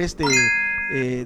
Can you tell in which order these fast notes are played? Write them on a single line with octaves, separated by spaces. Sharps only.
A#5 F6 C7 D#7 G#6